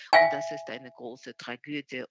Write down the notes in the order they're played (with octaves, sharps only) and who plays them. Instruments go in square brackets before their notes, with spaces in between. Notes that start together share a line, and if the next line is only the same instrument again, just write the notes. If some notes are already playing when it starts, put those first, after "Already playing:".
[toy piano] E5 F5 G5 G#5